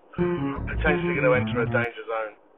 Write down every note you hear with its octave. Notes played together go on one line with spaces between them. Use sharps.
F3
C#3
D1
A1
F3
F3
D3
A2
B2
A#2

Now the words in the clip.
potentially going to enter a danger zone